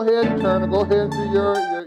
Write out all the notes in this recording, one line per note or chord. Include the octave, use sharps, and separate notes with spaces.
F2 D3 A3 C#4 A5
A5
A5
G5